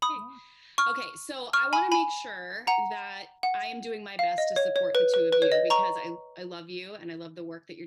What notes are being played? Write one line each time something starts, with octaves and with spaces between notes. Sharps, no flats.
B5 D#6
C#6 F6
C#6 F6
G#5 B5
G#5 B5
F#5 A#5
F#5
F5
D#5
C#5
C#5
B4
B4
B4
C#5
D#5
A#5 C#6